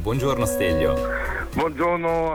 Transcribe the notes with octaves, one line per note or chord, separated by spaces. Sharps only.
B3 C#5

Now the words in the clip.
Buongiorno Stelio. Buongiorno